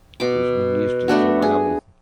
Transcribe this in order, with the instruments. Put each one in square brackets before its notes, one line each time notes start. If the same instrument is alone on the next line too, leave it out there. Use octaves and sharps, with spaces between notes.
[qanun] B2 D6
A3 B3 D4 F#4
G#4